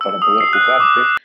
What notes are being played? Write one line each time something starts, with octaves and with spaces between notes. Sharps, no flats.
E6
D#6
C7
F#6
D6